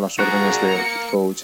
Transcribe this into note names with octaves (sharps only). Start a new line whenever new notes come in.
A#3 D4 F#4 G#4 A#5 F#6
A#3 A#4 C#7